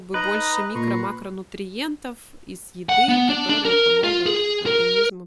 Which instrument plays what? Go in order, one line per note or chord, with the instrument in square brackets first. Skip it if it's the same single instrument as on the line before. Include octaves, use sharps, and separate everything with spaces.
[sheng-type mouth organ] D#4 D#5 A#5 [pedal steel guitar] B4
[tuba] A#2 [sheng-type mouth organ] A#5 C6 C#6
[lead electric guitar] F#5
B3
D4
D4
A#4
F4
G#4
A#4